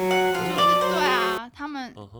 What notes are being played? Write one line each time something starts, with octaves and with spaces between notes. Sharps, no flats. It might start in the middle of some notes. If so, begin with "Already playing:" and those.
Already playing: F#3
F#5
F3 F4
D5
F#3 C5
G#4